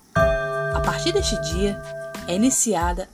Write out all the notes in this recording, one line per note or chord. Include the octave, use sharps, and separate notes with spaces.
D3 E5 D6 G6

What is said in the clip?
A partir deste dia, é iniciada